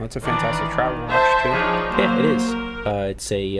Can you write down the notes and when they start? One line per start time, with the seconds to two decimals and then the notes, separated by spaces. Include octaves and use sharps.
0.22 D#3 E3 D4 D5
0.73 D#3
1.08 C5 E5 A5
1.52 F3 D4 D#4 G#4 C#5
1.90 F#3 A#3 C5
2.46 A#4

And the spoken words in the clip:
Well, it's a fantastic travel watch too. Yeah, it is. Uh, it's a.